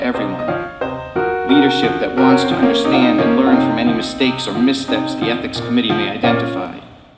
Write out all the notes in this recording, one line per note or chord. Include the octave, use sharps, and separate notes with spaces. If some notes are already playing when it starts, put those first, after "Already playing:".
C3 C5 D#5
D#5
F3 C#5 F5
C3 C5 D#5
F3 F#4 A#4
C3 F#4 A#4
F3
C3 F#4 A#4
C#4
C4
F3
A#3 C#4
C3 D#4
F4
C4 D#4
F3 A#3 C#4
F4
C3 C4 D#4
F3
C3
F3
C3 C4 D#4
F3
A#2
F3
A#2 C#4 F4